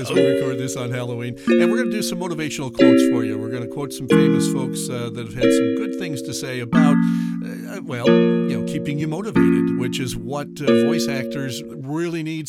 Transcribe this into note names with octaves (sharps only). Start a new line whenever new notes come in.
C#4 G4 A#4 C#5
A#3 F4 C5
C4 E4 G4 C#5
E3 G#3 C#4 E4 A#4
C4 E4 A#4 C#5
F3 A#3 C#4
F3 A#3 F4 A#4 C#5
F3 A#3 C#4 F4
A#3 F4 A#4 C#5